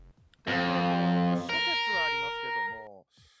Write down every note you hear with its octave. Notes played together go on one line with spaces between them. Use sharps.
F2
A#4